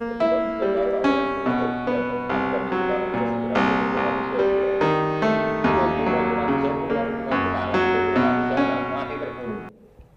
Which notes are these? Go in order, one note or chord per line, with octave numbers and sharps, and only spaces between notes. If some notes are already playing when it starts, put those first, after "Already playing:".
Already playing: A#3
E4
G3
C#4
B2
B3
C2
F#3
A#2
C2
C2
G3
D#3
A3
D#2
F#3
C#3
A#3
F#2
F#3
B2
C#4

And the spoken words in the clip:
Jadi Pak Mustafa ora oleh ndonga kok jika teng Afghanistan atau teng Irak kok kepen mati itu ora oleh. Kok ndonga yo mati saya itu dengan ndonga yo kalah. Kok jadi mati saya tak mati terbunuh.